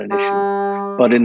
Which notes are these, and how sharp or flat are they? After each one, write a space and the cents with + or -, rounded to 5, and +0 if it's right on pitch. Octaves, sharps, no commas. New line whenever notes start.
G3 +30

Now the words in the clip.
an issue. But in